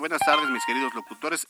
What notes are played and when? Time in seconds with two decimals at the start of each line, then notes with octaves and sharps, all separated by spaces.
0.21 G5
0.33 C6
0.45 F6
0.56 A#5